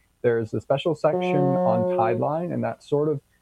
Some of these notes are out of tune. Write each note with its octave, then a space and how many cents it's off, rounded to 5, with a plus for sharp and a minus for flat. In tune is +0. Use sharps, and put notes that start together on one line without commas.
F#3 -40